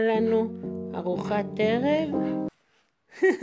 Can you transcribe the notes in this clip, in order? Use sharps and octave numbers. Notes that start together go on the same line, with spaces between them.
F#2 F#3 A#3
F#2 F#3 A#3
F#2 D3 G3
F#2 D3 G3
D#3 G3 C4 D#4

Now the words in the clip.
לנו? ארוחת ערב?